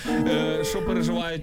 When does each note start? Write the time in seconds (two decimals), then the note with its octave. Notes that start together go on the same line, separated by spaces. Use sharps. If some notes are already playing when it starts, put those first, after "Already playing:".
0.05 A#3 B3 D4 D#4 A#4 F#5
0.27 A4 C5
0.59 A4
0.86 A#3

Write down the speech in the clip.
е, що переживають